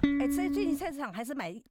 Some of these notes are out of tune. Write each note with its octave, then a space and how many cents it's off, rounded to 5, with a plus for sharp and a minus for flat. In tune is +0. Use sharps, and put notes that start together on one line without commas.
C#4 +35